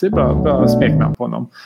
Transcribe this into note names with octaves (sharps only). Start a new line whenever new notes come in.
D2 D3 A3
B1
B2 A3 D4
G#1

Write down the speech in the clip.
Det är bra, bra smeknamn på honom.